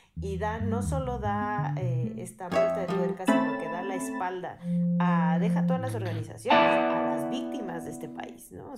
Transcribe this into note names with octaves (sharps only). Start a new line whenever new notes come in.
E2
G2
D#2
C2
G#2
B3
D3
B2
A3
F2 C#5 E5
F3 G3
A3 C4 C#4 B5 A6 E7
F3
A2
B3 E4 D5 E5 F#5 A5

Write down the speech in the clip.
Y da, no solo da eh, esta vuelta de tuerca, sino que da la espalda a, deja todas las organizaciones, a las víctimas de este país, ¿no? O